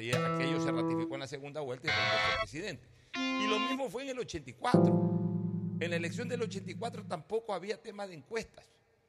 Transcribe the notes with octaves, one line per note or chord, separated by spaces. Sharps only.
E3
C5 E5 F#5 C#6
C4 F4
A2 E3 F3 G3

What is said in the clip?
Y aquello se ratificó en la segunda vuelta y Roldós fue presidente. Y lo mismo fue en el 84. En la elección del 84 tampoco había tema de encuestas.